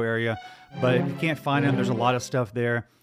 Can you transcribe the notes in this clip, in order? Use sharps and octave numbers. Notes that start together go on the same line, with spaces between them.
F#5
C#3 F3 G5
E5
B2 G3 A#4
C5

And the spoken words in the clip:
area. But if you can't find them, there's a lot of stuff there.